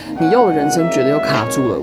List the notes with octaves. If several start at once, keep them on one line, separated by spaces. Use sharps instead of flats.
A#2 A#3 C#4 F#5
C#2 B2 G#3 C#4
C#2 B2 A#3 C#4 E5
A#2 F#3 B3
C#2 B2 G#3 C#4 C#5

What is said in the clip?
你又人生觉得又卡住了。